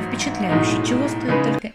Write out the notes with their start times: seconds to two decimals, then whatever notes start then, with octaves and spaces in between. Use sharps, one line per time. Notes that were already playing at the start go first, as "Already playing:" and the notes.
Already playing: A1 G#2 F#3
0.49 B1 A2 G#3 D#4
1.28 C#3 G#3 D#4 G#4 B4